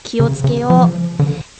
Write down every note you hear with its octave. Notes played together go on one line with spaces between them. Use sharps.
C#3
C#3
F3
D3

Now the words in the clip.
気をつけよう。